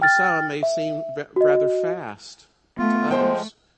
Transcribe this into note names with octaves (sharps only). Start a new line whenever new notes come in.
G5 F6 A6
E5
F#4 D#5
A3 B3 F4
F3 G#3 C5 G5